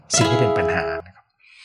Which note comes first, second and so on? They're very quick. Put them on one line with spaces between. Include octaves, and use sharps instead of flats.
E5 F5 E4 G#4